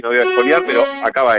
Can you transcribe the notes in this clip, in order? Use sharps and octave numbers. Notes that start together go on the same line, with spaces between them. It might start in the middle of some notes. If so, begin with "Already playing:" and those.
F#4
C#4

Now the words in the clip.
no voy a expoliar, pero acaba